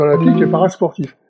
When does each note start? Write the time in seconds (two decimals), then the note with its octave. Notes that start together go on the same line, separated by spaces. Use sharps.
0.14 E3
0.20 E4
0.27 A3
0.34 F#4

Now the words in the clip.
Olympiques et Parasportifs.